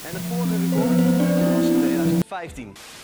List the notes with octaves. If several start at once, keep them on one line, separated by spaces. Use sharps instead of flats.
F3
C4
C5
F3 B3 B4
C4 C5
C4
D4 D5
F3 E4
C4
F3